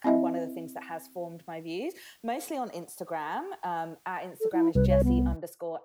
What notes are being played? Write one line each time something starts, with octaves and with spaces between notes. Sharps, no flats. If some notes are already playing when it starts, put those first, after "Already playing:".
C4 E4 D#5 E5
A4
E4
C2 B4
C#5
B3